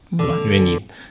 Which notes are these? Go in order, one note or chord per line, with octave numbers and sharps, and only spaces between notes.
D3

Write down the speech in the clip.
对吧？因为你